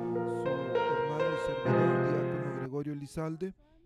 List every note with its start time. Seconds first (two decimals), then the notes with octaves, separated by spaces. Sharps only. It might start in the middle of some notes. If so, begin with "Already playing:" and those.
Already playing: A#2 F3 A#3
0.15 A#4
0.46 C5
0.75 A#4
1.20 C5
1.65 C3 F3 G#3 C4